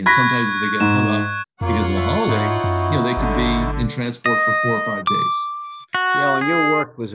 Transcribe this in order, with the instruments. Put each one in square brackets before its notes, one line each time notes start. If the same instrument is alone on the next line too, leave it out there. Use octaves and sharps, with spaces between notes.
[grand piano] B5 A#6 B6 [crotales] C#6 F#6 G#6
[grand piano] G#2 [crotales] E7
[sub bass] F2 [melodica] A#3 [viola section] F4 C#5 F#5
[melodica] E5
[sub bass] G#2 [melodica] D#4 E4 F#4
[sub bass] F#2
[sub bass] G#1 [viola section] D3
[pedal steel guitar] D#5
D6
F#4
G#4